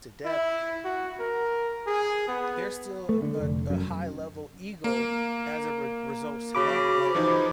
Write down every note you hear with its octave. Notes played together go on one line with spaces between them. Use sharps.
E4
F#4
A#4
G#4
B3
A3
D3
F1
F#2
A#3
C#3 F#4 B5 D6
E3 F3 D#4 C5